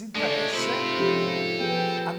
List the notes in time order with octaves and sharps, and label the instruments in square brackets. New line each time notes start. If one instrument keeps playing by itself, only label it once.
[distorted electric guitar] G#3 C#4 [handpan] A3 [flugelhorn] D4
[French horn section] G#2 C3 F4 [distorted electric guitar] A4 B5 [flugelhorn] C5
[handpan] F3 C#4 G4
[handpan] F3 B3 G#4 [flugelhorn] G5